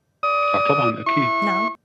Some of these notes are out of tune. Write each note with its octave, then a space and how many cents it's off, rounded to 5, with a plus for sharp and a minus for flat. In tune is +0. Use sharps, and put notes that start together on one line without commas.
D5 -15 D#6 +20
E4 +0 C#6 -35